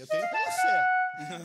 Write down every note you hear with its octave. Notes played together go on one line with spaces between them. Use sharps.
D#5
F5
A5
F5
F#5